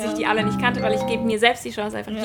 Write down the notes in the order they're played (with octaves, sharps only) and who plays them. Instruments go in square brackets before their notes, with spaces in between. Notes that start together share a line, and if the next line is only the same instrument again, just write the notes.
[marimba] D#4
[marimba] E2 E6 [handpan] C3 G3
[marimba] C5 G5
A#3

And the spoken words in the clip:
Ja. ich die alle nicht kannte, weil ich gebe mir selbst die Chance, einfach Ja.